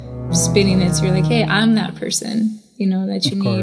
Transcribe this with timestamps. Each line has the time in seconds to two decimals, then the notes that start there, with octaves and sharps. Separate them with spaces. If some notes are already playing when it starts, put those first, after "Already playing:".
Already playing: C#2 B2
0.29 E3
0.66 D#3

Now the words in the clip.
spinning it so you're like hey i'm that person you know that you of need